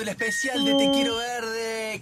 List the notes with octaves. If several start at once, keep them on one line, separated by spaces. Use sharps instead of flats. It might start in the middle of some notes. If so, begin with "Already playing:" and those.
A#6
C#4 G7